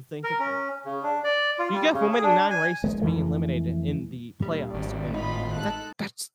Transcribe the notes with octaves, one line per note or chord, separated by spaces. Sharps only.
A#4
C#4
C#3
D4
D5
F4
G3
C#3
G#4
D4
G#5
G#3
F2 E3 G#3 A3
D2 A#2 G3
G#1 C#4 D5
A2 D#4 F4 B5
G#3 A4 F#6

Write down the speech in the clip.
think about. You go from winning nine races to being eliminated in the playoffs, and that that's